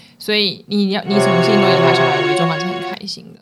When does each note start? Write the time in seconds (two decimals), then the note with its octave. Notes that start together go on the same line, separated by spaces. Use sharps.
1.07 C3 F4 F#4 C#5